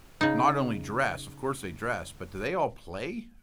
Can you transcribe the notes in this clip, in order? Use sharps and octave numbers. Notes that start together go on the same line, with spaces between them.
C#3 D#4